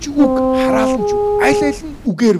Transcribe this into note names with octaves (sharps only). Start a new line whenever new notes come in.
C4
G#4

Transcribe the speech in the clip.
ч үг, хараалан ч үг, аль аль нь үгээр